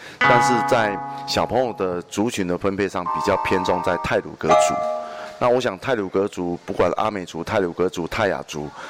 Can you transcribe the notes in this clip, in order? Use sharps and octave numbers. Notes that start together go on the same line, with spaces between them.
C#3 B3
D#4 G4 A5 C6
D#5 F5 F#5 G#5 D6 E6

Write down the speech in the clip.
但是在小朋友的族群的分配上，比较偏重在泰鲁格族。那我想，泰鲁格族不管阿美族、泰鲁格族、泰雅族，